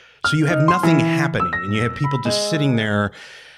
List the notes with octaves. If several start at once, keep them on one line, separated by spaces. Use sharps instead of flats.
F6
D#4
C6
E3
E6
A#6
B5
G#3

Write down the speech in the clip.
So you have nothing happening, and you have people just sitting there,